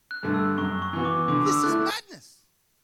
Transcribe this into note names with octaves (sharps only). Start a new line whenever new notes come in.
F#6
G2 D3 A3
E6
F#2 C#6
C#6
E3 B3 F#4
D6
D3 D6
E6
A3 E4 F#6